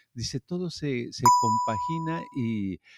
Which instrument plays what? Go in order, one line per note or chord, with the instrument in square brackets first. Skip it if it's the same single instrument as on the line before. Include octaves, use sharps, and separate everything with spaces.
[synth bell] B5